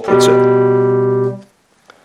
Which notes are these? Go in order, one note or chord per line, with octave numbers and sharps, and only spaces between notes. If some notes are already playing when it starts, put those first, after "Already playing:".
B2 G3